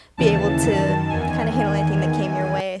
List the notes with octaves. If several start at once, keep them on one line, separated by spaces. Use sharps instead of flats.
D#2 C#3 E3 A5
F#2 D#3 A5
E2 D#3 G#5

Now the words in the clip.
be able to kind of handle anything that came your way.